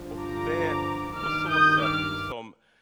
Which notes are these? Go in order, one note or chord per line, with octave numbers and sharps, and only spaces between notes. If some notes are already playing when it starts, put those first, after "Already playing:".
Already playing: G2 D3 F3
A#5 D6
G2 D#3 D6 F6
D#6 G6
D6 F6